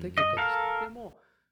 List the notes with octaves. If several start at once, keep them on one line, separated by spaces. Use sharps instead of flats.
D#5
A4 A#4 F5